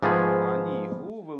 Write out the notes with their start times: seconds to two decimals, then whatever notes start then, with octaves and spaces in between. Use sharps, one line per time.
0.03 G#2 F3 A3 B3 G#4